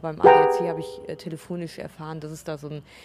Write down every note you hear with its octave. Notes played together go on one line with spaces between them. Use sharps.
G4 G#4 B4 F#5 G5 A#5